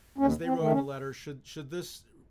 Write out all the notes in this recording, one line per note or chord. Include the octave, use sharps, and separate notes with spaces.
D#2 C#4
C4
D#3 A3
C#4